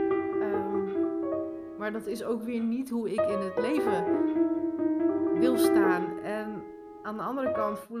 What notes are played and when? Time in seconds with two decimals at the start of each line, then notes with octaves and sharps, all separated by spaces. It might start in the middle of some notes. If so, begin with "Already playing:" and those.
Already playing: E4 G4
0.11 G4
0.33 G4
0.54 G#4
0.74 G4
0.95 E4
1.03 G4
1.23 C#5
1.32 D#5
3.18 D#5
3.30 C#5
3.57 B4
3.77 G4
3.87 G#4
4.07 E4
4.14 D#4
4.36 E4
4.57 E4
4.79 D#4
5.00 E4
5.09 G4
5.17 E4
5.26 G4
5.36 E4
5.44 G4
5.54 E4
5.64 G4
5.72 E4
5.84 G#4
7.46 D#5
7.55 C#5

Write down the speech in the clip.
Um, maar dat is ook weer niet hoe ik in het leven wil staan. En aan de andere kant voel